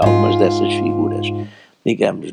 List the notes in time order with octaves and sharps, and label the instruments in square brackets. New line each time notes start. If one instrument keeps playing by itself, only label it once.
[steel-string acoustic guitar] G#2 F4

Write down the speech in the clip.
algumas dessas figuras, digamos,